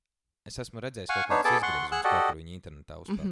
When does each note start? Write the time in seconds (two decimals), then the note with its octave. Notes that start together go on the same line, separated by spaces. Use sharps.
1.09 F5 F#5 G#5 C#6
1.30 B3 D4 D#4 C#5
1.45 B3 G#4 A4 A5 D6
1.63 F#5 C6 C#6
1.92 G#4 F#5 E6 F#6
2.04 F#4 G4 A4 D5 D#5 F#5